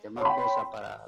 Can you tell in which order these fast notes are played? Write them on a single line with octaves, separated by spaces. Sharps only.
C#5 C6 B5 G5